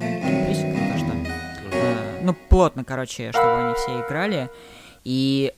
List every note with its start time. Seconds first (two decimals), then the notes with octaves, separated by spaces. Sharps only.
0.01 F3 A3
0.22 G2 C3 D#3 F#3
0.74 C2 G2 D#3 A#3
0.93 E2
1.25 D#5 F#5
1.72 B1 F#3 C#4 F#4 A#4 C#5
3.34 A#4 F5 F#5 B5 E6